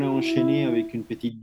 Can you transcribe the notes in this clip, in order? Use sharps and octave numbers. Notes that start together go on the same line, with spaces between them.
F#4
E4
E4
E4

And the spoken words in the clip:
a enchaîné avec une petite